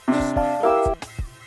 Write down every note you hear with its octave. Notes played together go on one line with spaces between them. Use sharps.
C3 D4
D5 F5 A5
E4 G4 A#4 F5 E6